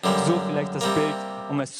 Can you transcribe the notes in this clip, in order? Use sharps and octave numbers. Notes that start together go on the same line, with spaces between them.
F#2 D3 G3 A#3
C3 G3 A#3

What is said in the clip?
So vielleicht das Bild, um es